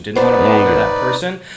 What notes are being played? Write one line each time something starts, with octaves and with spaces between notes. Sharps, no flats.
B3 D#4 B4 C5 D5